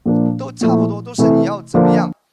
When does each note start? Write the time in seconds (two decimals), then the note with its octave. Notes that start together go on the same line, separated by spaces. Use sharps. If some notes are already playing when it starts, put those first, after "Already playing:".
0.06 A#2 F3 A#3 D4
0.61 A#2 F3 A3 E4
1.18 C3 E3 A3 E4
1.74 D3 F3 A#3 D4